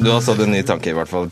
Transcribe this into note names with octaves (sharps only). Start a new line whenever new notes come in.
B2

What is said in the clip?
Du har satt en ny tanke, i hvert fall.